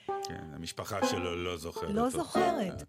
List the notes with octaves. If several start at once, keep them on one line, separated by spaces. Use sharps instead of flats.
G4
B3 C4 B4 C5 G#5
A4
A3 C#4 F#4 D#5 F5